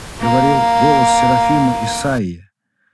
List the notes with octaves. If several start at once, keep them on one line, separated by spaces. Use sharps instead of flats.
A#3